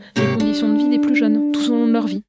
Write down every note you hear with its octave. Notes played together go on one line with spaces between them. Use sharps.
G#2 C3 A#3 G4 C#5
D4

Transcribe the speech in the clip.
les conditions de vie des plus jeunes, tout au long de leur vie.